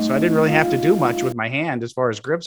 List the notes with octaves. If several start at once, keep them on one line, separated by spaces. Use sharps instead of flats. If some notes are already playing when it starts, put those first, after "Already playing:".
Already playing: G3 A3 D#4 D#5
C4
G3 F4 F5
G3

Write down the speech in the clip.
So I didn't really have to do much with my hand as far as grips